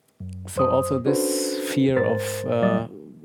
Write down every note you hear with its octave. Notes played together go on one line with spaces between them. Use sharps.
F#2
F#2 C5 D#6
C#4 D4 F#4 A4 B4 C5
G#2 A#4 C5 A6
F#3 G3 D5 D#5 A6